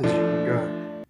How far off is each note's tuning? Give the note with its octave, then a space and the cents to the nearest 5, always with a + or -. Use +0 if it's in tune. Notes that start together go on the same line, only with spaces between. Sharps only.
F3 -30 A3 +0 D4 +0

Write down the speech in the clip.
as you can go